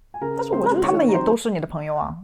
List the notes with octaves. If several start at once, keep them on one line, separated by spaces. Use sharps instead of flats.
G#5
C#3 A#4 A#5
G#3 C4 C5 C6
D#3 C#5 C#6
A#5
F#3 C4 C5 C6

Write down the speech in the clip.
但是我那他们也都是你的朋友啊。